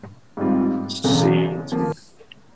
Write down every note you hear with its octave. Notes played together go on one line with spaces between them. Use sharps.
G#2 G3 C4 F4
E1 E2 C#3 E3
F3 A#3 F4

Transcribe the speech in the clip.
Let's